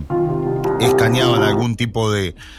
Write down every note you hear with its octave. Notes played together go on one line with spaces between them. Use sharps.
D#3 F4
C3
C2
C2
C2 G4
C2
C3 F4
C2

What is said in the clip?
escaneaban algún tipo de,